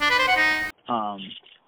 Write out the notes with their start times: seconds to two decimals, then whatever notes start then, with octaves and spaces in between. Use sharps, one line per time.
0.01 D4
0.10 B4
0.19 C5
0.28 F#5
0.37 D#4